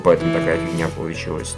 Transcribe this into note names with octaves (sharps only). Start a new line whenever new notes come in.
E3 E4